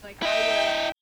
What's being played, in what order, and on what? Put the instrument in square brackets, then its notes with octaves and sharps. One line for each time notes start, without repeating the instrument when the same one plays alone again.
[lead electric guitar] E4 D#5 [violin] E5 G5